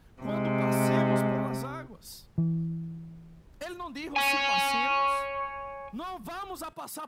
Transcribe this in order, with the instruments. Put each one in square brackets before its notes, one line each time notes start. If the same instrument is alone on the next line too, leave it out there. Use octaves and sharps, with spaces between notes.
[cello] C3 [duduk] G#3
[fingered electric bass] E3
[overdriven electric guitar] C#5 G#5